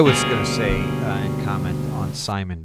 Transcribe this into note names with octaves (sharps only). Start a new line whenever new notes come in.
D2 B2 G3 A#3 C#4 G#4